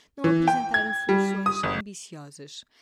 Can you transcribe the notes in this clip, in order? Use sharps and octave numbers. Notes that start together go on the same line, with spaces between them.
E3
G5
G#6
G3
D#6
F#1